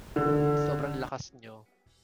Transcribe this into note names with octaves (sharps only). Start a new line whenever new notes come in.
D3